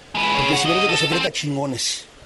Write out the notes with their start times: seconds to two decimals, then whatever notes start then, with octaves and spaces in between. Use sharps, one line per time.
0.15 G#3 B4
0.35 G#4 C#5
0.53 F#5
0.66 D3 D#5
0.89 A4
1.13 C4